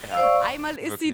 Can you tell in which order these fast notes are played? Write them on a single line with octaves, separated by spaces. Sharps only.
F5 E6 C5 D5 C#6